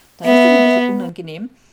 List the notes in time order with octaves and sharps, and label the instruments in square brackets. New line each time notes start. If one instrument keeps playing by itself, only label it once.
[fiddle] B3 [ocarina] E5